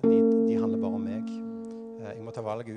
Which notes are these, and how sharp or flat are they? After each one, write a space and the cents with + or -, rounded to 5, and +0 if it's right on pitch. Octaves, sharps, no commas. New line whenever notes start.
A#3 -45 C#4 -15